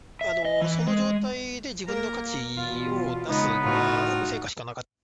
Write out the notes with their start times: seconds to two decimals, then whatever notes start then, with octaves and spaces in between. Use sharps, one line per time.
0.21 E5
0.45 D#5
0.62 E3
0.87 G#3
1.88 A#3 A#4
2.57 E2 B2 F4
3.29 C#3 G#3 B3 D#4
3.65 A2 D#4 F4 F#4